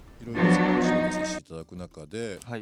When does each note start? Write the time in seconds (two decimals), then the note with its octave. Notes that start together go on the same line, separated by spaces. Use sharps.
0.35 F3 F#3 B3 D4 F#4
0.85 D#4